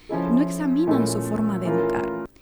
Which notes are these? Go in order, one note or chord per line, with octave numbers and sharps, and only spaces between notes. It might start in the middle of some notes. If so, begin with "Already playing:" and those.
F3 C#4 E4 A4
A#2 A3 C#4 E4 A4
E3 A3 C#4 F4 A#4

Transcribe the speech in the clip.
no examinan su forma de educar.